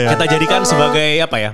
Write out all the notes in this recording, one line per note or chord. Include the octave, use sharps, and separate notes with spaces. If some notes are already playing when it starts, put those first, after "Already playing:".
A4 F5 G5
A4 E5 F#5
B3 D#5 F5
A4 D5 E5